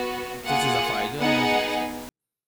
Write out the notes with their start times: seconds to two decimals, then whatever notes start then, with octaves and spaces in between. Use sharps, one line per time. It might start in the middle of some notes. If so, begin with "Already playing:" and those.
Already playing: B3 F#4
0.44 A#3 F4 G#4 F#5
1.19 B3 D#4 G#4 F#5